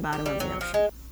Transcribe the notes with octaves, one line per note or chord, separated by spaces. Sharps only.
G4
G3
F#3
F3
G#3